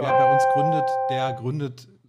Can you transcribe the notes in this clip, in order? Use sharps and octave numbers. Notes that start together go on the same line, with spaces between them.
C5 G5